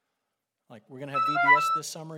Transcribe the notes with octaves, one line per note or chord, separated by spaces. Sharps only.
E6
E6
F5
B5
E6